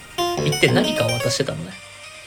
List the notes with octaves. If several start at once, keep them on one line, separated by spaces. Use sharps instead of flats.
F4
D2
F#5
B1
D#4
D#5
G5
C#5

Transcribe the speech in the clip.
言って何かを渡してたのね。